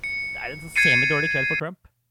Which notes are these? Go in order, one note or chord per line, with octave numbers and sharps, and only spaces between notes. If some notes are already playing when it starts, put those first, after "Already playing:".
C#7
G#6 A6 C7 C#7 D#7